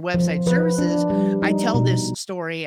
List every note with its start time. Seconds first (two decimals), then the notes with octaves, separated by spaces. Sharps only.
0.14 F3
0.47 F3 B4
0.78 D4
1.10 G3
1.42 D#4
1.74 B2